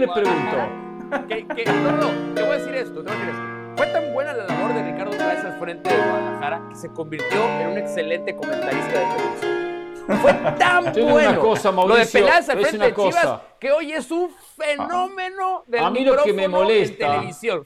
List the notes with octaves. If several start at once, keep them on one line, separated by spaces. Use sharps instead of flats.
F3 G#3 B3 F#4 A#4
D3 F3 A#3 D4 G#4 B4
A#4 D5
B4 D#5
A#2 F#3 A#3
D5 F5
D3 F3 B3 D4
G#4
D#4 F#4
F#4
A#2 G#3 D#4 F4 G#4
B4
D3 G#3 D4 F#4 A#4
D#4
F4
F#4
D#3 A#3 D4 F4 G#4
B4
F#4 A#4
A#4
F4 G#4
F4 G#4
B2 A#3 D4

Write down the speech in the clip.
le Guadalajara pregunto. que- que- no, no, no, te voy a decir esto, te voy a decir esto. Fue tan buena la labor de Ricardo Peláez al frente de Guadalajara que se convirtió en un excelente comentarista de televisión. Fue tan Yo bueno lo de Peláez al frente de Chivas cosa. que hoy es un fenómeno del A mí lo que me molesta- en televisión.